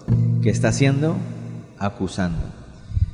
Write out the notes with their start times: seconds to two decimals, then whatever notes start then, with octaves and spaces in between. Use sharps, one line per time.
0.08 A#2 E3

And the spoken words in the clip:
¿Qué está haciendo? Acusando.